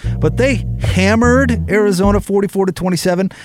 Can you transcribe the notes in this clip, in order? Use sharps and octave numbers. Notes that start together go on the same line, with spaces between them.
A1 A#2 F#3
F#2
E2 D#3 E3
B3
G1 F#2 G#3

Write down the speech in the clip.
But they hammered Arizona 44 to 27.